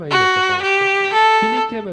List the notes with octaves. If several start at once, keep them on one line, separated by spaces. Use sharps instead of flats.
F#4
G4
A4